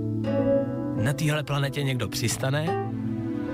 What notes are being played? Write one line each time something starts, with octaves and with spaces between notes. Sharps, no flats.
E3 C#4
F#4 G4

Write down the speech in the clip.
na téhle planetě někdo přistane